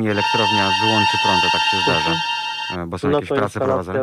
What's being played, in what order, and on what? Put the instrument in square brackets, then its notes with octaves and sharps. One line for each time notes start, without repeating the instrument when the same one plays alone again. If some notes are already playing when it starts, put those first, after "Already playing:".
[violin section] A5 A#5 F6 G6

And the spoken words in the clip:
mi elektrownia wyłączy prąd, a tak się zdarza, e, bo są no jakieś to prace prowadzone.